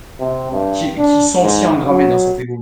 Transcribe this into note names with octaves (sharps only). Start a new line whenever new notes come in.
C3
G2
D4
G#2
F#3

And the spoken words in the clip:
qui, qui sont aussi engrammées dans cet ego.